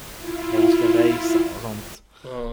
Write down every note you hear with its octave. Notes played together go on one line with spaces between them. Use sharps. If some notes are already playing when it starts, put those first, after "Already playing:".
E4 F4